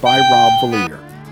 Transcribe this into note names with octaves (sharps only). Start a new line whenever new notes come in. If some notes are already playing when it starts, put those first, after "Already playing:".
G5
B3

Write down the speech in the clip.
by Rob Valier.